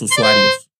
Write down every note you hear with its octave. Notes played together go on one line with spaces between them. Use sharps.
C6
D5
C5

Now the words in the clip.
usuarios.